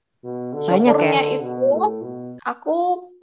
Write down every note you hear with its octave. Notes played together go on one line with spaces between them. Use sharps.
B2
D3
D3
B2
A2
B2